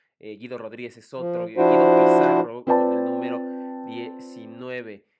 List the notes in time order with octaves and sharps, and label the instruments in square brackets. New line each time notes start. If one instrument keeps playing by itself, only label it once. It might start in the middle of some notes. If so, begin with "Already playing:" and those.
[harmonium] F3
F3 D4 E4 F#4 C5
[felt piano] C4 F4 B4 D5 G5 A5